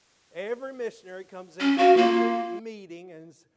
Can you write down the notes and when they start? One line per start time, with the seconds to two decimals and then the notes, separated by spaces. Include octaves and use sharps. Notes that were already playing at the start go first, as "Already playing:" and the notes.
1.60 C#4
1.78 F#4 F5
1.97 A#3 F4